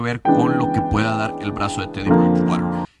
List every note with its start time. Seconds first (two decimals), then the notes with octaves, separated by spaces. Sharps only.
0.25 C#3 E3 G#3 B3 D4 G5
2.06 F2 D3 F3 A#3